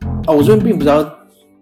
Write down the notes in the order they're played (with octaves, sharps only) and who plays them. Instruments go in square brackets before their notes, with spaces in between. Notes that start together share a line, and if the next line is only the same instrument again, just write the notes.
[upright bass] E1
D#3
A2 C3
F#3 B3
D#2 B3